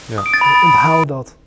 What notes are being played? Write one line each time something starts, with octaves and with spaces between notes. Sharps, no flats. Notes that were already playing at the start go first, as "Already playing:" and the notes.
D#6
D7
A6
B5